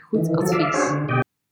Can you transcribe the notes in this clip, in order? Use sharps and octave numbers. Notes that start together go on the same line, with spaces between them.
D#3 E3
F3 F#3 A4
D5 E5 F5
C#4 D4 F#4 G#4 C5 C#5
D3
B2 G4 D5 D#5 G5